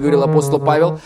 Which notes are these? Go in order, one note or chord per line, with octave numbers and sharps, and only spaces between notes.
E3
D#3
C#3
C#3
D#3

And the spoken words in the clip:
говорил апостол Павел,